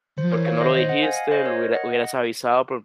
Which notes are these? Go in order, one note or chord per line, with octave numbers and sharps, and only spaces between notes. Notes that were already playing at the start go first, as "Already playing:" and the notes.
C5
A#4 C#5
C#5 F5
C5 D#5
C5 D#5
D#5 F#5
F5 G#5
F5 G#5
C5 D#5
A#4 C#5
D#5 F#5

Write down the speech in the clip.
porque no lo dijiste, lo hubieras avisado,